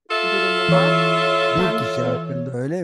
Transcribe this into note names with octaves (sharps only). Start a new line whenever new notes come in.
F4 A4 E5
E3 C#5